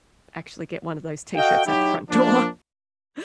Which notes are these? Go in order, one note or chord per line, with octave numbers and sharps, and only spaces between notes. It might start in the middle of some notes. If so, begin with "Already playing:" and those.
F#4 A4 D#5 F5 G5
F#3 D#4 E4 G4
F3 A#3 D4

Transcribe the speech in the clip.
actually get one of those t shirts at the front door.